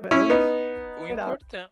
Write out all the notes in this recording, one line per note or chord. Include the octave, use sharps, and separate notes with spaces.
C#4 E4
B3 D#4